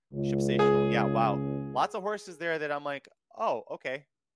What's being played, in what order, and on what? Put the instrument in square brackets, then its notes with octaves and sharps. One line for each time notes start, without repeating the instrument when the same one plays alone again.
[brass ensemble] C#2
[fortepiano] G#4